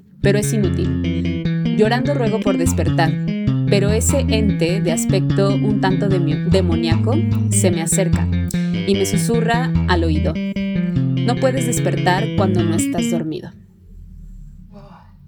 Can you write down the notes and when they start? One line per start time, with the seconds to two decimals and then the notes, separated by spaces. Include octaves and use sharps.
0.24 C#3
0.43 C#3
0.63 F2
0.84 F2
1.04 E3
1.25 E3
1.45 E3
1.65 A#3
1.85 C#3
2.05 C#3
2.26 G3
2.46 C4
2.66 F2
2.87 C#3
3.07 E3
3.28 G#3
3.47 C3
3.67 E3
3.88 E2
4.09 E2
4.28 C#4
4.49 E3
4.69 E3
4.89 A#3
5.09 C#3
5.30 C#3
5.49 C4
5.70 C#3
5.90 E3
6.10 C#3
6.31 E3
6.51 F2
6.72 A#3
6.91 G#2
7.12 A#3
7.31 G#2
7.52 G3
7.73 E3
7.92 E3
8.13 F2
8.32 F3
8.54 F3
8.73 G2
8.93 G2
9.14 E3
9.34 E3
9.54 E3
9.75 E2
9.95 E2
10.15 G3
10.35 G3
10.56 G3
10.75 F3
10.96 C3
11.17 F3
11.37 C3
11.57 E3
11.77 C#3
11.97 E3
12.18 E3
12.38 G#2
12.58 G#2
12.78 C#4
12.98 A#3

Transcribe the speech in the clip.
pero es inútil. Llorando ruego por despertar, pero ese ente de aspecto un tanto demoníaco se me acerca y me susurra al oído. No puedes despertar cuando no estás dormido.